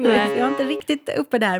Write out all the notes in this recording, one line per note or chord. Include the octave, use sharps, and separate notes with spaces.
C#3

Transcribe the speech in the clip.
Nej. Jag är inte riktigt uppe där.